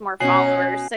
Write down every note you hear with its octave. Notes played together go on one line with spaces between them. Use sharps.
B2 C#4 C#5 G#5 C7 F#7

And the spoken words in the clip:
more followers. So